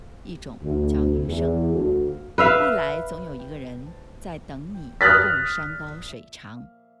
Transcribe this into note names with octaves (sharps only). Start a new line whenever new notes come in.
D2
E2
D2
B4 E5 F5
D#6 F6 F#6 A6 B6